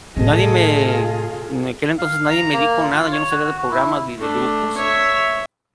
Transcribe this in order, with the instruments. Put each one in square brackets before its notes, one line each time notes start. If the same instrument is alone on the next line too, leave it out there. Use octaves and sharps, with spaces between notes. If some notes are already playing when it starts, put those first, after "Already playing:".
[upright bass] A2 C3 [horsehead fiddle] F4 G#4 [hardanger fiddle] A4 D#5
[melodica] F5
A#5
A#3
F4
C#5
F#4
E4
[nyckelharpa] A3 D4
C#5 E5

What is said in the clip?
nadie me, en aquel entonces nadie me dijo nada, yo no sabía de programas ni de grupos.